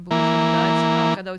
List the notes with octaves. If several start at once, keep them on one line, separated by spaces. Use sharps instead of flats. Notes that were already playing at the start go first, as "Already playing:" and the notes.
E3 A#3